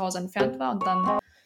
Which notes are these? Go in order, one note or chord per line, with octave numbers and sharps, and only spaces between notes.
C3
C#5
G#3 C4 F#4